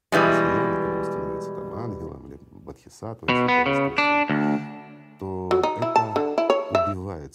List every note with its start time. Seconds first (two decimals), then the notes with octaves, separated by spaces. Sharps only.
0.12 B2 E3 G3 G#3
3.29 B2
3.48 B3
3.66 C#3
3.98 D4
4.30 D2
5.51 F#3
5.63 D#4
5.82 E4
5.96 A5
6.16 D3
6.38 E4
6.50 C#5
6.75 E5